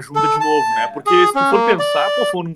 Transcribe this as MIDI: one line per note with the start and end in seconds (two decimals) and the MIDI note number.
0.16 0.36 69
0.41 0.84 81
1.07 1.29 68
1.35 1.51 61
1.51 1.72 58
1.79 2.29 74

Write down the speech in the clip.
junta de novo, né? É. Porque se tu for pensar, pô, foram